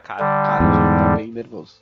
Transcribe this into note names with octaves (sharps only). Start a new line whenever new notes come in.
D3 G3
E2 G#2